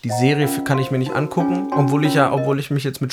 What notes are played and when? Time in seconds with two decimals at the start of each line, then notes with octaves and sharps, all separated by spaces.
0.09 C5 D#5 F#5 A#5
0.42 C#4 F4 A#4 F5
0.74 C5 F5 C6
1.06 D#4 F#4 A#4
1.39 C#4 F4 G#4 C#5 G#5
1.72 C#4 F#4 C#5 G#5 C6
2.05 C#4 F4 A#4 C#5
2.37 A#4 D#5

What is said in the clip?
Die Serie kann ich mir nicht angucken, obwohl ich ja, obwohl ich mich jetzt mit